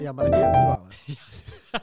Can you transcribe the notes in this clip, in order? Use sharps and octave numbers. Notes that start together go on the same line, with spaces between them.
F1 E2 C3 D5
E5
G5
C3 G5